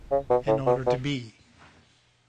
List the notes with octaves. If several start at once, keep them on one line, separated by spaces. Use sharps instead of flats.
C#3
B2
A2
B2
B2